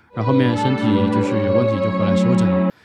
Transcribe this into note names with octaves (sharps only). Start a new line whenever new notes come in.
A2 G3 D4 B4
A4
B4
C#5
F#3 A3 C#4 E4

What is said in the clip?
然后后面身体就是有问题，就回来休整了。